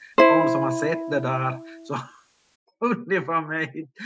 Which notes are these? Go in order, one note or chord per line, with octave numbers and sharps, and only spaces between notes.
E4 C5